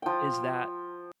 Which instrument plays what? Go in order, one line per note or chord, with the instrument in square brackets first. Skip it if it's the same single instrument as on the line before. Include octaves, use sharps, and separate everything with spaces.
[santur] F3 G5